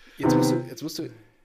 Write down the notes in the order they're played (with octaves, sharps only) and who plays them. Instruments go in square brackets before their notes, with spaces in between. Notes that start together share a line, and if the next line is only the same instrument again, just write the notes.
[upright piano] C3 D#3 B3